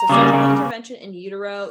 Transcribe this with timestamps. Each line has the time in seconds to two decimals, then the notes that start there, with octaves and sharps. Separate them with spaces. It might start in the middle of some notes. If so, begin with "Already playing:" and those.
Already playing: A#5
0.09 C#3 G3 A#3
0.33 C#3